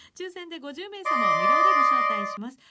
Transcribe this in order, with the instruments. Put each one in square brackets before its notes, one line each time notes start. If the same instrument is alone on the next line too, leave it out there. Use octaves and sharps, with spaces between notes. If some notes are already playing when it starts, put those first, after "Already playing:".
[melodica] D5 D#5 C6 D6